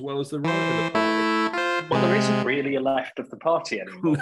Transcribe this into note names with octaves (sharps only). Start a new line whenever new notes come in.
E3 C5
A3 E4
F4 C5
C3 G#3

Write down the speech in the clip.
well as the right of the party? Well, there isn't really a left of the party anymore.